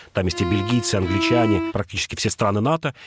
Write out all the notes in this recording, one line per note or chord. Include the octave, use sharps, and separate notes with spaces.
F4
E4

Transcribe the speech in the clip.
Там есть и бельгийцы, англичане, практически все страны НАТО.